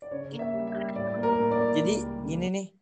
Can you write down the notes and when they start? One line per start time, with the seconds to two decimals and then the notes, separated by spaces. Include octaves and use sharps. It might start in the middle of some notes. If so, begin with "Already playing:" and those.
0.02 D5
0.11 C#3 C#5
0.32 A#3
0.39 E5
0.53 G3
0.67 E5
0.74 G3
0.96 A2 D5
1.16 A#3
1.23 A#4
1.37 A2
1.51 D5
1.59 A#3
1.79 C#2
2.01 G3
2.22 C#3